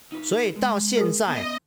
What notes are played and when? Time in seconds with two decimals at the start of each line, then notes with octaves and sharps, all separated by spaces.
0.12 D#4 F4 B4
0.56 G#3
0.97 G#4 A#4
1.28 B3 C#4 D#5 E5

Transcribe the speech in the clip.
所以到现在